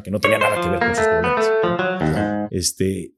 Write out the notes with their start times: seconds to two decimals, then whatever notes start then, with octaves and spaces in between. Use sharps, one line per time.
0.24 C#5
0.41 C5
0.57 F3
0.81 A#3
0.98 A3
1.24 B3
1.37 A3
1.63 F3
1.79 F#3
2.01 D#2
2.16 G#2